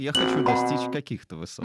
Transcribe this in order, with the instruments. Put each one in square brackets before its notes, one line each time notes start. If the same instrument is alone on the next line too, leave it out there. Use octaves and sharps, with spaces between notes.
[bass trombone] A#1 [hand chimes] C4 F#4 [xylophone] F#7
[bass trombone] B2 [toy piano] F#5 B5